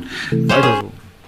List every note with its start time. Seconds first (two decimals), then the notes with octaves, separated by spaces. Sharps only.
0.32 C3 E3 A3
0.49 C#4 G4 C5
0.63 G#4 A#4 C#5 C6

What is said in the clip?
Ja, weiter so.